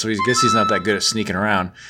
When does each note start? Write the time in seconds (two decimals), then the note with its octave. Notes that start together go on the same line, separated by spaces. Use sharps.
0.19 C6
0.27 A6
0.36 E6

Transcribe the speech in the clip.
So he guess he's not that good at sneaking around.